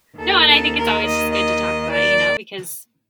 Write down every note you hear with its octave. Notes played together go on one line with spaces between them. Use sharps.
D#2 D#3 A4
A4
A#4
D#5
D#5
D5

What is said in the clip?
No, and I think it's always just good to talk about, you know, because